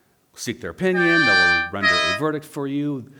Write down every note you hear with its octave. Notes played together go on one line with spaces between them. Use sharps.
D5 G5
E4 D#5